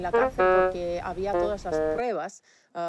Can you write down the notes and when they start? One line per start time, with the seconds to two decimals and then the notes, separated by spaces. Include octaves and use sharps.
0.13 A#3
0.20 C4
0.39 F#3
1.33 F3
1.71 D#3